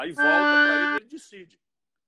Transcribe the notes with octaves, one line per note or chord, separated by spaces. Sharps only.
D4 G6
F#6
G6